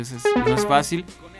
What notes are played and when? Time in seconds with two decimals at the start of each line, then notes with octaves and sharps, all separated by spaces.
0.25 G#4
0.36 B3
0.46 A4
0.57 G#3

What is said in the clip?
es- es- no es fácil,